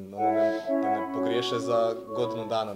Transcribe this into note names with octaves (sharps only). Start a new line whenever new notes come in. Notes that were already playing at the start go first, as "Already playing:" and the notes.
E4 A4 C#5 F#5
E5
C#4 E4 C#5 E5
F#5
B5
C#4 F#4 C#5 C#6
F#4 C#5
E4 A4 C#5 C#6
B5
A5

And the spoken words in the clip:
ono, ne, da ne pogriješe za godinu dana.